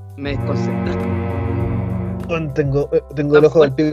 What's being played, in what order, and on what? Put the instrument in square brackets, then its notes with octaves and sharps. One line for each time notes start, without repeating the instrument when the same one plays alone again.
[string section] F#2 A#2